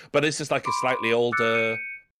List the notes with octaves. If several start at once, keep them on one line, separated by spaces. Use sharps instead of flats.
B5 C6 D6 D7
D6 E6 F#6 A6 C#7
G6 C#7 D#7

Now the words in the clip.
But this is like a slightly older